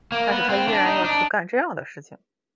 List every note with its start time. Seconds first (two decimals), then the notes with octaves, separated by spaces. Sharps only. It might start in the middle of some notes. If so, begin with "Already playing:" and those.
0.12 A#3
0.31 B3
0.49 C4
0.68 D4
0.86 D#4
1.05 D4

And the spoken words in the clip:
但是他依然要去干这样的事情，